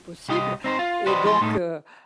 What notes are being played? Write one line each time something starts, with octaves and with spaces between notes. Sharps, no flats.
C2 G4 D#5
C4 D#4 C5
F4
F#4 G4 B4 C5 D5 D#5
F3 E4 G4 C6
A2 A3 D#4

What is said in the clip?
possible, et donc euh,